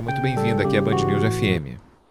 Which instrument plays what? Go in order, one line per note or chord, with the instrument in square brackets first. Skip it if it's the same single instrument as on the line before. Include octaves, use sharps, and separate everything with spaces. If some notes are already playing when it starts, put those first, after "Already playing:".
[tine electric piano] C#3 G5
G3 A4
C#3 G4
E3 F#4
A2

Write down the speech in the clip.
muito bem-vinda aqui à Band News FM.